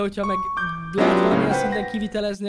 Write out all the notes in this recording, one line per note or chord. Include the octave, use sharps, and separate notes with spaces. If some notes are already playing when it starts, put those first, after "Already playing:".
C#6
D6 G6
F#3 B3 C#4 D4 F4 G4
A2 C#3 A#3 C#4
B4 C5 F#5 G5
A#6